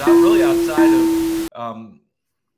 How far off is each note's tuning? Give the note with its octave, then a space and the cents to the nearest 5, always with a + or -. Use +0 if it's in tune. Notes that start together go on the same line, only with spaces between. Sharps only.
E4 +45
E4 -5